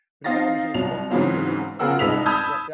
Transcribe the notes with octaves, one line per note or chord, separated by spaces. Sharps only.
C4 D#4 F5 A6 A#6
C2 F#3 F7
G#2 C#3 E3 F#3 C4
C#3 F4 G#4 A#4 F#5 E6
C2 G#3 D#4 B4 B6 F7
A5 B5 D#6 E6 G6 G#6